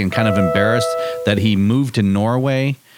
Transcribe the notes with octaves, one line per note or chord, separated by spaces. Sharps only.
B4 E5